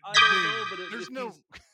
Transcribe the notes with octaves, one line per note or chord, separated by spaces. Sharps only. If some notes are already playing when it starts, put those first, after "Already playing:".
D6 D#6 G6 G#6 A#6 B6